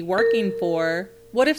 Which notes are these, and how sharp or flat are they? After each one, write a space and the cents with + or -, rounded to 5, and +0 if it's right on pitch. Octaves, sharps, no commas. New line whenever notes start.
A#4 -20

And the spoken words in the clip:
working for. What if